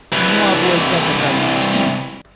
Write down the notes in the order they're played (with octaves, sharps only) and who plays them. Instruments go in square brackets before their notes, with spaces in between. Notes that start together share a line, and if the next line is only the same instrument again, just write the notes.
[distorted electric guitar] C2 E3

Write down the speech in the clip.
no ha vuelto a tocar una piscina.